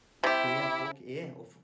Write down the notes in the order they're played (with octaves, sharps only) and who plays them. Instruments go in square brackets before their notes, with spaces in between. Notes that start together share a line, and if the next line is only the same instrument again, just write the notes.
[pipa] C3 G4 [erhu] E4